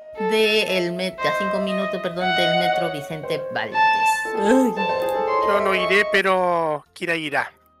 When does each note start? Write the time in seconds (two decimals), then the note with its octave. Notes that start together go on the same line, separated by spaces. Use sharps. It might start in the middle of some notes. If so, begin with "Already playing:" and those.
Already playing: D#5
0.17 A4
0.68 E5
1.19 C5 D#5
1.36 D#5
1.53 E5
1.70 D#5
2.21 E5 F#5
2.34 D#5
2.60 D#5
2.73 C#5
3.23 C5
3.74 A5
4.25 A4
4.35 G#4
4.44 A4
4.77 C5 A5
4.89 C5
5.02 G#4
5.15 A4
5.27 C#5 C6
5.40 D#5
5.53 E5
5.65 D#5
5.78 E5 C#6
5.96 D#5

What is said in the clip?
de el met- a 5 minutos, perdón, del metro Vicente Valdés. Ay. Yo no iré, pero Kira irá.